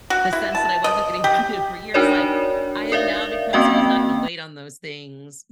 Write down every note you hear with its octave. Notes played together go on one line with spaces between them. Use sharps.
F#4
E4
A5
D#5
G4
D4 D#4 F#4 A#4 C#5 D5
A#4 D5 E5 F5
A#3 C4 C#4 F#4 D#5 G5